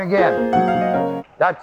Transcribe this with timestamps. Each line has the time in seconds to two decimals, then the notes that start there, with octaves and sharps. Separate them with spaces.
0.17 F4 G#4 C5
0.37 A#3
0.53 F#3 F#5
0.68 F5
0.75 F#3
0.81 D#5
0.94 C#3 A#4 C#5